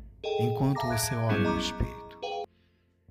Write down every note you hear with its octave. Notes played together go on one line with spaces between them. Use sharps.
G#4 A4 D#5 G5
E5 F5 A5 A#5 D6 A#6
D6 F#6 G#6 D7
F#3 G3 B3 C#4 E4 G#4
D#5 A#5 C#6 D6
G#4 B4 F5 G5